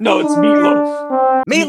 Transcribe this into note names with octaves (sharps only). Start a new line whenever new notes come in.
D4
C4